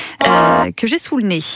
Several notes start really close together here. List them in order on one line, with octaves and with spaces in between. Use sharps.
C#4 A#3 F4 D#4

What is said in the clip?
ouais. que j'ai sous le nez.